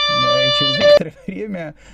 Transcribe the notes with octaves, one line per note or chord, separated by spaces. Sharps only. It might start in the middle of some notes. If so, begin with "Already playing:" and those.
Already playing: D5
D5